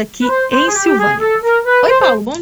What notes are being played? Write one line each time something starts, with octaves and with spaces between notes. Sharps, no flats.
B4
C5
C5
G#4
G4
G4
G#4
A4
A#4
B4
C5
C5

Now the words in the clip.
aqui em Silvânia. Oi, Paulo, bom